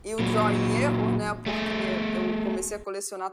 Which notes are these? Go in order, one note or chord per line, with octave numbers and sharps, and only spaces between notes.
A#2 F#3
A3 G#4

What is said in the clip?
e o drawing erro, né? Porque eu comecei a colecionar